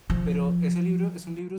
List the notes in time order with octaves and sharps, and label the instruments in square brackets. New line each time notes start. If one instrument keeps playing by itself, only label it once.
[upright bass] F3